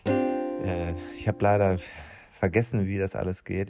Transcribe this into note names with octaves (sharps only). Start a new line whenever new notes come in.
B3 C4 D4 F4 G4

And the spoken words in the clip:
Äh, ich habe leider vergessen, wie das alles geht.